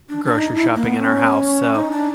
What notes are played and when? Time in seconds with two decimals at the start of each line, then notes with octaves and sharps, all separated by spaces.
0.09 D4
0.25 D4
0.39 D#4
0.55 E4
0.75 A#3
0.85 B3
1.00 C#4
1.75 D#4
1.91 D4